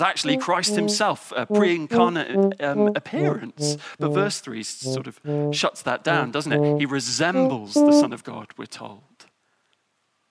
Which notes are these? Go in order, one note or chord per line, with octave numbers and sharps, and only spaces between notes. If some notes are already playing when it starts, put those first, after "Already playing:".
C4
G#3
G#3
A#3
G3
G#3
D3
D3
D3
C3
D3
D3
D3
C4
D4